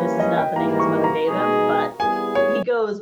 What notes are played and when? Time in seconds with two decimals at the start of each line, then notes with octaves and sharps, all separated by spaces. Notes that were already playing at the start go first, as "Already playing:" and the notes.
Already playing: E3 G3 A#3 C#4 B4
0.20 D#5
0.37 G5
0.55 G#2 E3 G3 A#3 A#5
0.80 C#6
1.04 A#5
1.28 B2 G#3 D#4 G#4
2.00 G3 B3 E4 G#4 G#5
2.35 C#5